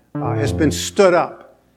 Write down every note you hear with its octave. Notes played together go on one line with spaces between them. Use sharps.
D3
A2
A2
F2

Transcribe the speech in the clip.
uh, has been stood up,